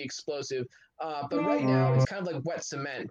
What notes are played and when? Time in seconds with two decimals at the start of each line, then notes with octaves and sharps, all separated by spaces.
1.33 D4
1.65 C3